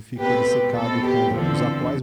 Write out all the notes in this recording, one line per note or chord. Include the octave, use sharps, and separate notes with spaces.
B2 A3 C4 G4 B4
G4
B2 A3 C4 A4
G4
E2 D3 F3 C4 A4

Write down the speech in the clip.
fica obcecado com os atuais